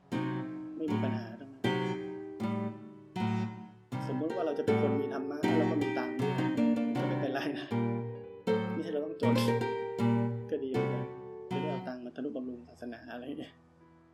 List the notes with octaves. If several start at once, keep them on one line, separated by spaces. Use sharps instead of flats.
C3 F#3 C4 D#4
A2 F#3
C3 F#3 D#4 G4
A2 G3
A2 F#3
C3 D#3 G3
G4 A#4
A2 G3 F#4 A4
A#2 F#3 D#4 G4
D#4 G4
C3 F#3
C4 D#4
A#3 D4
A#3 D4
C3 D#3 G3 D4 F#4
A#2 G3 G4 A#4
A2 F#3 A4 C5
A#2 G3 A#4
C5
G4 A#4
G4 A#4
A#2 G3
C3 G3 F#4 A4
C3 F#3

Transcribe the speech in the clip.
ไม่มีปัญหาทั้งนั้นสมมติว่าเราจะเป็นคนมีธรรมะแล้วเราก็มีตังด้วยมันก็ไม่เป็นไรนะไม่ใช่เราต้องจนก็ดีเหมือนกันจะได้เอาตังค์มาทนุบำรุงศาสนาอะไรเนี่ย